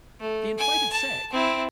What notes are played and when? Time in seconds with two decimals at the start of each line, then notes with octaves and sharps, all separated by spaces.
0.20 A3
0.59 G#5
0.93 A5
1.32 C4 E4